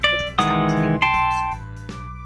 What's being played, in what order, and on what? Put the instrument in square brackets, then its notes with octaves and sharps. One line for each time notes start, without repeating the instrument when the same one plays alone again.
[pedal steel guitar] D5
D#3 E3 G#3 F#5 D#6
G5 A5 C6